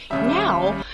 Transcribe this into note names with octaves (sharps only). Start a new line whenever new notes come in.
D#2 C#3 G3 E5
C#3 G3